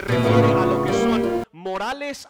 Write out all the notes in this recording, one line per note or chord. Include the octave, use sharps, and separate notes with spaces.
B2 E3
A2 C#3 B3 D4 F4
G3 A#3
F4